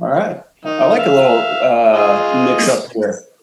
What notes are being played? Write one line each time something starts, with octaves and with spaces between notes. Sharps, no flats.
D#3 D#4
E5 F5
F4 G#4 D#5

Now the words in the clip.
All right, I like a little uh, mix up here.